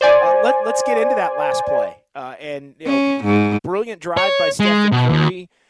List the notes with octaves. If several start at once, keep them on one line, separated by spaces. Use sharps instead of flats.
C5 D5 G#5
C#4
G#2
C#5
G#3
B2
D#2